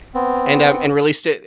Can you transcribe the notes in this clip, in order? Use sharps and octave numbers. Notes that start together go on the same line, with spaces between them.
B3 C4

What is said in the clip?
and um, and released it.